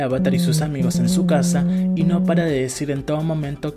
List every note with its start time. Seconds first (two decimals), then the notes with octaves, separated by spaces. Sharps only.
0.19 F#3
0.35 F3
0.49 D#3
0.80 F3
0.94 F3
1.10 F#3
1.25 F3
1.70 F#3
2.00 F#3
2.30 F3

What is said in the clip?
avatar y sus amigos en su casa y no para de decir en todo momento